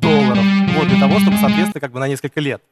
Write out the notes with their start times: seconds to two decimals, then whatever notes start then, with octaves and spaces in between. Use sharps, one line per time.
0.03 G#3
0.35 G3
0.67 F3
0.88 G3
1.10 G3
1.32 G#3
1.48 G#3